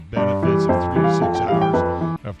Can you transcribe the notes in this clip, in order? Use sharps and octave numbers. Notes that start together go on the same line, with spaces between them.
G2 D5
E3 G3
F2 C5
E3 G3
F5
F2 F5
G5
E3 G3 F5
G5
F2 B4
E3